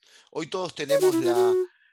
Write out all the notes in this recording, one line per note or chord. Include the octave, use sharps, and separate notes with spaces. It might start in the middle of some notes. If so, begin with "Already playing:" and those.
C#5
F#4
E4
F4
F#4